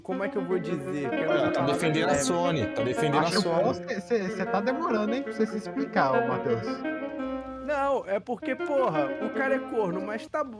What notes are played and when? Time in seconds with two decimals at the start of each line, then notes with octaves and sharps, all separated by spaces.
0.11 C4
0.24 C#4
0.37 C4
0.50 A3
0.69 F#3
0.86 F#3
1.04 A#3
1.12 D#4
1.17 C#4
1.31 F4
1.43 D#4
1.56 C#4
1.70 C4
1.82 A#3
1.96 A3
2.09 C4
2.27 C4
2.44 C#4
2.61 D#4
2.79 C#4
2.97 A#3
3.15 F#3
3.32 F#3
3.49 F3
4.20 F#3
4.28 A3
4.34 F#3
4.46 A#3
4.67 A#3
4.72 C4
4.91 F4
5.07 C#4
5.26 A3
5.39 A3
5.51 F#3
5.65 F3
5.79 A3
5.96 C#4
6.13 A#3
6.31 F#3
6.49 A3
6.67 C4
6.84 D#4
7.02 C#4
7.19 C4
8.42 D#4
8.60 F4
8.77 F#4
8.95 D#4
9.08 C#4
9.21 C4
9.34 A3
9.48 C4
9.92 D#4
10.00 C#4